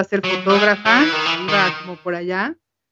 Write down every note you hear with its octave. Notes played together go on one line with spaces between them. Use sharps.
F#3
F#3
G#3
F#3
E3
D#3
E3
D#3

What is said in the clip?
a ser fotógrafa, iba como por allá,